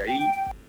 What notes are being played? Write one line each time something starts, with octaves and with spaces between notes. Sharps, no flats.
G5